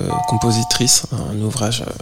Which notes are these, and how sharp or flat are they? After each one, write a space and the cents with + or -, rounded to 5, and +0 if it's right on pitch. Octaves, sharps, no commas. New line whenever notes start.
F#5 -30 A5 +45 D6 -10